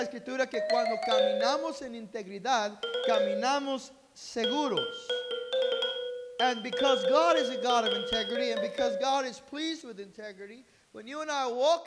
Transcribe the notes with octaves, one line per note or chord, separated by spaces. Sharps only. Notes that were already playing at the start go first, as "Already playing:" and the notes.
Already playing: D5
D#5
E5
F5
F#5
C5
C#5
C#5
A#4
B4
C5
C#5
B4
A#4
B4
A#4
C5
B4
A#4
B4
A#4
B4
C5
B4
C5
C5
B4
A#4
B4
A#4
B4
C#5
D5
C#5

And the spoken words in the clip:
escritura que cuando caminamos en integridad, caminamos seguros. And because God is a God of integrity and because God is pleased with integrity, when you and I walk